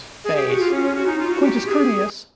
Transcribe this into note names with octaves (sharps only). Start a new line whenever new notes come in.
G#4
G4
F#4
F4
C#4
C#4
F#4
D#4
F4
F#4
G4
G4
G#4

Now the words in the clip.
face. Quintus Curtius